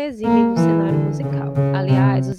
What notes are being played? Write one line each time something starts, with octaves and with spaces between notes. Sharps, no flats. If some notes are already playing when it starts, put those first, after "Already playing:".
A#3
E3
D3
C#3
C#3
C3